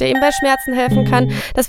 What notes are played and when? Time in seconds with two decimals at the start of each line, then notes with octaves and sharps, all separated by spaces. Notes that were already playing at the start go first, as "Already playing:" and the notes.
0.15 G5 A#6
0.88 C3 G#3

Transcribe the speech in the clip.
der eben bei Schmerzen helfen kann, das